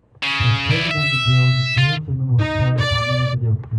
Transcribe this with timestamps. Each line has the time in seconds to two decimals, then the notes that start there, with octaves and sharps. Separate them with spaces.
0.23 C#3
0.71 E4 D5
0.91 E5
1.78 F4
2.39 D#4
2.78 D5